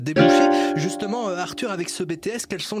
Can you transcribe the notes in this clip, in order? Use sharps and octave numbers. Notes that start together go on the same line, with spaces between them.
D4 F4 G4 C#5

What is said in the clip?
débouchés. Justement, euh, Arthur, avec ce BTS, quels sont